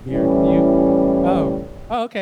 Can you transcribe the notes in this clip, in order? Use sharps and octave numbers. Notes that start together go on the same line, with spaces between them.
A2 E3 G3 C#4